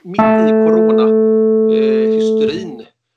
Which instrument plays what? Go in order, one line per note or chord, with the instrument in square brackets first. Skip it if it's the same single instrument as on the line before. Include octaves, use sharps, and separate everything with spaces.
[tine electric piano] A3 A4